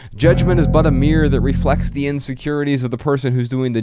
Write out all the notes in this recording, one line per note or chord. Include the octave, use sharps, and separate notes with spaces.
F1 B2